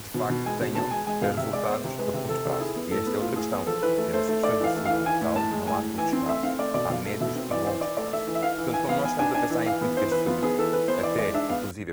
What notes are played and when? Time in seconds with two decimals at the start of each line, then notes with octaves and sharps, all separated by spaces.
0.14 B2
0.30 B2
0.46 G#3 G#5
0.61 B2
0.75 B2 A5
0.91 G#3 G#5
1.06 G#3 G#5
1.21 B2 F5
1.37 C3 E5
1.53 G#3 D5
1.68 B3 C5
1.84 C3
1.98 G#3 B4
2.14 C3
2.29 C3 A4
2.45 C3
2.51 A4
2.60 E4 G#4
2.76 B3
2.91 A2 A4
3.06 B3
3.21 A2 F4
3.36 A2 G#4
3.52 B3 G#4
3.67 F3 A4
3.82 E3 B4
3.98 A3
4.13 A3 C5
4.28 A3
4.43 A3 D5
4.60 E3 F5
4.75 A3
4.85 E3 F5
5.06 E3 G#5
5.21 A2
5.36 A2 A5
5.51 G#3
5.67 A2 G#5
5.82 A2
5.98 E3 G#5
6.13 C4
6.28 A3 E5
6.43 C4 F5
6.59 A3 D5
6.74 B2 D5
6.90 B2 F5
7.05 A3
7.20 B2 E5
7.35 C4
7.51 E3 D5
7.66 E3 C5
7.81 E4 D5
7.97 A3 D5
8.13 A3 E5
8.27 E3
8.35 E5
8.43 E3 F5
8.58 E3
8.73 E3 G#5
8.89 B3 F5
9.04 B3 G#5
9.19 D4 G#5
9.34 D4 G#5
9.50 E3
9.66 E3 F5
9.81 B3
9.97 E3 C5
10.12 E3 B4
10.27 B3 F4
10.42 B3 G#4
10.58 E3 A4
10.73 E3 B4
10.88 B3 C5
11.03 E3 D5
11.19 G#3 D5
11.34 D4 E5
11.49 B3 F5